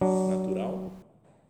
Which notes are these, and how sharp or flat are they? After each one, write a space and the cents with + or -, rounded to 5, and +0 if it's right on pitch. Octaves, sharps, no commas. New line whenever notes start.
F#3 +20 D4 +0